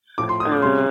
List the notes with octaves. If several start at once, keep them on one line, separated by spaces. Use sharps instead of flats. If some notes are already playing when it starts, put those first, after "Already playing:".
A2 F3 D6
C6
D#6
D6
C3 G3 C6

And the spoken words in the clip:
c'est